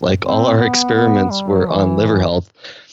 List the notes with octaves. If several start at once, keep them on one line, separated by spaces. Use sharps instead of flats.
C4
B3
B3
G3
F#3
E3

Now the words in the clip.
Like all our experiments were on liver health,